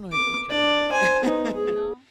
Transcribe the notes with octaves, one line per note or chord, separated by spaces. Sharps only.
D6
D4 D5
C5 G#5
B3 D#4
G#4